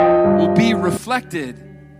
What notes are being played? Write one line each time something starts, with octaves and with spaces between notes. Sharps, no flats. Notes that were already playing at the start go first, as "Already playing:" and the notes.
Already playing: F3 D#5 G5
G2